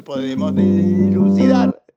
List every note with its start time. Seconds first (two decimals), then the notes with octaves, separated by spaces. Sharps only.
0.15 C4
0.37 G2
0.57 G2
0.78 F3
0.99 G2
1.20 G2
1.40 C4